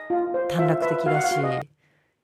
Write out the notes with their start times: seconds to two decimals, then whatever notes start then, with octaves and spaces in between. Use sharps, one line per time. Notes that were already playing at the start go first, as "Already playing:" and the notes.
Already playing: D#5
0.10 F4
0.34 C5
0.59 F4 E5
0.82 B4 E5
1.06 F#4 F5
1.15 F#5
1.24 F5
1.31 F#4
1.44 D#5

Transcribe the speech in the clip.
短絡的だし